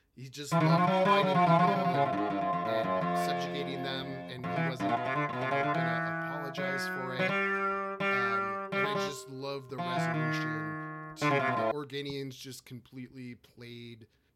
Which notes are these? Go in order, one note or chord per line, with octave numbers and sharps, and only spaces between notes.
E3
D#3
E3
F3
F#3
G3
F#3
F3
E3
F3
G3
F#3
F3
C#3
C3
G2
G#2
G2
F#2
F2
A2
F#2
F2
F2
E3
G2
A#2
B2
C3
D3
A#2
B2
C3
C#3
D3
E3
F#3
F#3
G3
G3
G3
G#3
G3
F3
E3
D#3
D3
C#3
C3
B2
A2